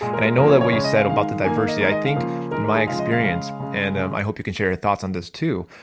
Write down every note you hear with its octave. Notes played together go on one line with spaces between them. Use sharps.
A#2 G#3 G#4
A#4
A#4
C#3 F3 A#3 A#4
C#5
C#5
C#3 G#3 C#5
D#5
F5
D#3 G#3 F5
D#3 A#3 G#5
F5
D#5
D#3 G#3 A#4
D#5
F5
C#3 F3 A#3
D#3 G#3 A#4
A#4
G#4
C#3 F3 G#3 F5
D#5
F5
C#3 G#3 F5
C#3 G#3
C#3 G#3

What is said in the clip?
And I know that what you said about the diversity, I think in my experience, and um, I hope you can share your thoughts on this too,